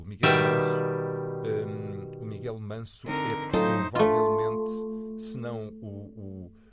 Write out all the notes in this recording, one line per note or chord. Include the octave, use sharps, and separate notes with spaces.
B2 D#3 G3 E5
D3 C4 D#4 A#4
A2 F#3 C#4 D#4 F4 A4 C5
A3 F4